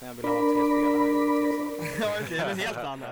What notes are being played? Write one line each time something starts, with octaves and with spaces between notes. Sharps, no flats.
D4 A#4 D5 B5